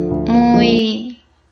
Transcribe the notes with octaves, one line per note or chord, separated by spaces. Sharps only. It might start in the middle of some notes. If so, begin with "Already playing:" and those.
Already playing: D2 D3 F3
D2
D3 F3 G#3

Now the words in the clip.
muy,